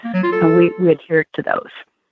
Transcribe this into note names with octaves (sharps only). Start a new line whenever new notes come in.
A#3
F#3
F4
A4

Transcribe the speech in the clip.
and we, we adhere to those